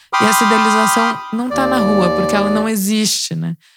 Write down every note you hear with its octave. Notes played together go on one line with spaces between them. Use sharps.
G5 B5 C6 D6 D#6 F6
D#2 D5